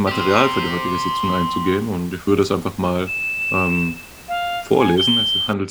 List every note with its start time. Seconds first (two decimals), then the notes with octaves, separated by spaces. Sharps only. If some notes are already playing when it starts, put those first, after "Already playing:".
0.07 G4 C5
3.07 E7
4.28 F5
4.79 G#5
4.97 G7